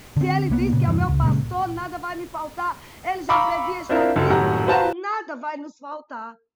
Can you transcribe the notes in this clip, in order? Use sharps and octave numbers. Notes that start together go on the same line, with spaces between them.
D3 C4
C2 A#3 B3
A#2 C#3
E2 G2 C3 E3
C#2
A#2 C#3 G#3
F5 A#5 B5 C#6 D6 E6
C4 D4 E4 F4 A#4
C#2 F#2 A4
D#1 F#2 A2 G4 F#5 A#5
F#4 B4 C5 F5 A5 A#5